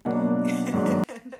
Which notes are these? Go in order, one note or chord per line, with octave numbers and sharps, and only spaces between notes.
B2 F#3 A#3 D4 F#5
G#2 D#3 F#3 A#3 D4